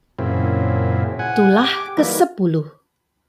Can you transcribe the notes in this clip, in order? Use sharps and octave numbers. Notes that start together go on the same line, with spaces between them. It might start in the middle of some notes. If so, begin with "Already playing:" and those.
F#2 A#2 C#3 C4 E4
F#5 G#5
G4 D6
E3 F#3 G3 A#3 D#4 E4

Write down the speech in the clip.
Tulah ke-10